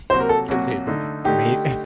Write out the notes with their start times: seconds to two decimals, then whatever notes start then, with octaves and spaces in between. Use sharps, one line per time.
0.10 C2 C3 F#3 A#3 F#4 C5
0.20 A#4
0.29 A4
0.48 C2 C3 F#3 A#3 F#4
0.87 D3 A3 D#4
1.24 D3 A3 D#4 G4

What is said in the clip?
Precis. May,